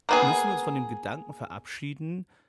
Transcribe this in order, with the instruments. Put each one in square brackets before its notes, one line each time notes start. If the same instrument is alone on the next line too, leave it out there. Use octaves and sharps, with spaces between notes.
[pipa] A#3 B3 G#4